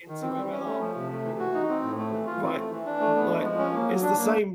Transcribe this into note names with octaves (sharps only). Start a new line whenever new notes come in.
D#3
C4
G3
C#4
A3
F3
C3
A3
E3
F#4
D#4
C4
A2
A3
E3
F4
C4
A3
E3
D4
A3
B3
G#3
F3
C#4
A#3
F#3
D4
A#3